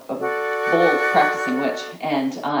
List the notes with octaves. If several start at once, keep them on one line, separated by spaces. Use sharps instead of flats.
F#4 A4 D5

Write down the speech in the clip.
a bold practicing witch. And, uh,